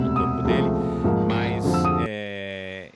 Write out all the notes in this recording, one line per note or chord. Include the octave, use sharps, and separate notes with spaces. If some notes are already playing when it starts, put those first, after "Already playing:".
Already playing: E1 D2 C3 E6
D#6
C#2 C3 F3 A3
G#1 G#2 F3 A#3
F2 D3 F3
E6
D#6